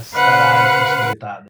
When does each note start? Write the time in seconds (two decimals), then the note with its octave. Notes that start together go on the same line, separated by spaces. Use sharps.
0.14 C#3 B4 C5 F5 F#5 F#6